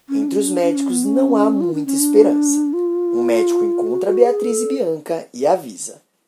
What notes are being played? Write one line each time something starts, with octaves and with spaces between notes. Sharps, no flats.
C#4
D4
C#4
D4
D4
C#4
B3
C#4
F4
D4
C#4
D4
F4
F#4
F#4
G#4
A4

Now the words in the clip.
Entre os médicos não há muita esperança. Um médico encontra Beatriz e Bianca e avisa: